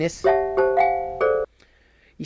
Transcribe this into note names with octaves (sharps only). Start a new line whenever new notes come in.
G4 C#5 E5 F#5 A5
G4 C5 A5
F5 F#5 G#5
G#4 A4 C5 D5